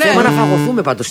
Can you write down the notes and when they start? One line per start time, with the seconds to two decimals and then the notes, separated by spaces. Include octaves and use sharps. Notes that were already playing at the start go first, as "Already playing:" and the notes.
0.14 F#3
0.20 A3
0.27 D3